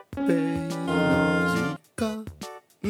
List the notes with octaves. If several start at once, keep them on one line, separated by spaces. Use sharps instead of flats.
C#4
F2 D#3 F4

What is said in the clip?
ッペイの時間